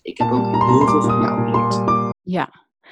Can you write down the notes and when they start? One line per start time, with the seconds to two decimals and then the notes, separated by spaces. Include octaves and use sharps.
0.20 A#2 A5
0.37 G3
0.54 A#2 A#5
0.61 C6
0.68 A#2 A#5
0.81 C6
0.87 G3 D6
1.04 A#2
1.09 D#6
1.21 A#2
1.38 A#2
1.54 A#2 C6
1.70 G3
1.87 A#2 D6